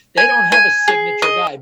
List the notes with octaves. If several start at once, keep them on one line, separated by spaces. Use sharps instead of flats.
G#5
G#5
G#4
D#5